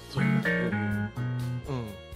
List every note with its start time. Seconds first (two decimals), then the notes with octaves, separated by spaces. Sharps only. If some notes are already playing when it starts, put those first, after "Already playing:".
0.17 C#3 F#3 A3
0.45 F3 D#4 A#4 C#5 D5
0.72 G#2 G#3
1.17 B2